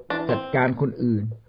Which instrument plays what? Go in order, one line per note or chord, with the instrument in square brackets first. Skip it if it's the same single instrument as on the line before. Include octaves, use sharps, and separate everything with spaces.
[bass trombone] E3 [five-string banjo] D4
[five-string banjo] C4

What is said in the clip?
จัดการคนอื่น